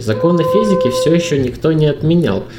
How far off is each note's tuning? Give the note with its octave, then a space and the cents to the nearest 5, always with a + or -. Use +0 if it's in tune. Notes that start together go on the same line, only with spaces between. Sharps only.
C5 -35